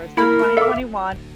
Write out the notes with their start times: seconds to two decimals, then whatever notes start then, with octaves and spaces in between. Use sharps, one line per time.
0.17 A#3 E4 A#4 B5
0.57 A4 E5 F5 D6